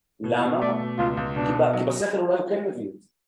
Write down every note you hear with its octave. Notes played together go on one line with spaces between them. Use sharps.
B2
B2
A3 D5
B2
C#2 F4
C#2
B2 D4
B2
F#3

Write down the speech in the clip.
למה? כי, ב, כי בשכל אולי הוא כן מבין את זה,